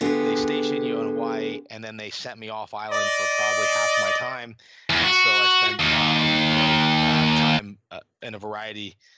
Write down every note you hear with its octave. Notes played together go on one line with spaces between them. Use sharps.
D3 B3 F4 G4 G#4
D5 D#5
E2
F#4
D#2